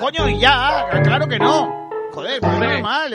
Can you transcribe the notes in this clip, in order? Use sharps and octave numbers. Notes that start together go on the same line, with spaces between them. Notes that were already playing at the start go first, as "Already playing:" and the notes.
G1 G#4
C#5 F5 B5
A#2 D3 G4 D5 G#6 C7
E4 G#4 F5 G#5 A5 B5
A4
G2 F3 G4 D#5 A5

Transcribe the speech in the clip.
Coño, y ya, claro que no. Joder, pues Hombre, es normal.